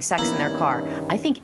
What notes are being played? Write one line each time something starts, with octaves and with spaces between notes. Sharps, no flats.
G2 D#3 A#3 B3 C#4 E4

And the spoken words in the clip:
sex in their car. I think